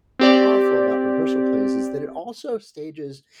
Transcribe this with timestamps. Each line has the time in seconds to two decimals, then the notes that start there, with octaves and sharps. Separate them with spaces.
0.19 C4 G4 D5